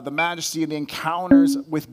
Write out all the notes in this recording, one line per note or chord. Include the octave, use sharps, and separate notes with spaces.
D7
C#4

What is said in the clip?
the majesty and the encounters with